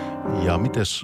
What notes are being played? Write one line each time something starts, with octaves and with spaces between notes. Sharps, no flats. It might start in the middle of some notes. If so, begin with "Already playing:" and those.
Already playing: F#2 D#3 C4 D4 D#4
F#2 D#3 G3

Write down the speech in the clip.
Ja miten